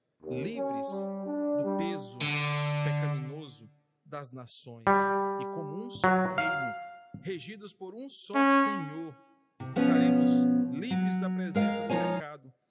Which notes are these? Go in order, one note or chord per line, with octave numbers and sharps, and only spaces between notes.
D#2
C#4
G3
D4
G3
D3
G3
F#3
F5
C#4
C3
B2 F3 B3 C#4 C#5
F#3
G#3 A#4 F5
F3 D#4 F4 C#5 G#5